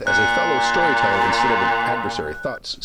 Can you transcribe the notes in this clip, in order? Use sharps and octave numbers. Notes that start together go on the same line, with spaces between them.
A#2 F#6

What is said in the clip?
as a fellow storyteller instead of an adversary. Thoughts